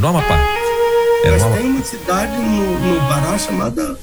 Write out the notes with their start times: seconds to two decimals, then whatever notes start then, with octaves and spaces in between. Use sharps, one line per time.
0.18 G#4
0.56 A#4
1.30 B4
1.68 A#4
2.06 C#4
2.43 D#4
2.81 C#4
3.17 D#4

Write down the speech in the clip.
no Amapá. É Mas no Amapá. tem uma cidade no, no Pará chamada,